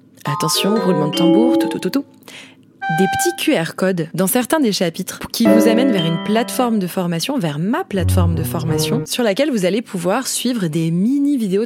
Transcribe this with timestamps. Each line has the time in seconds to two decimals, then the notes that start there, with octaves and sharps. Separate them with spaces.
0.25 A5 A#5 C6 D#6
0.55 F#4 G#4 A#4 D#5 A5 D#6
0.76 F#3 G4 A#4 C5 B5
1.13 D4 E4 C#5 G#5
1.60 A#4 A5
2.82 G5
5.45 G3 D#4 C#5 E5
5.98 G7
7.93 F#2
8.32 B2
8.67 D#3